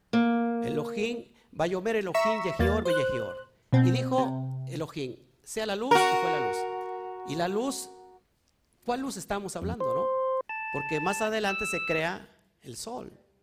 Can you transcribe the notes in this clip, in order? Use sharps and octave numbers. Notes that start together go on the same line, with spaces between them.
A#3
E5 A#5 C#6 B6 E7
E2 A#3 A6
C5 F#6
B2 C4
C3
F#4 A#4
F2
C5
A5
E6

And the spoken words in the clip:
Elohim, Bayomer Elohim, Yehior, Beyehior. Y dijo Elohim, sea la luz, y fue la luz. Y la luz, ¿cuál luz estamos hablando, no? Porque más adelante se crea el sol,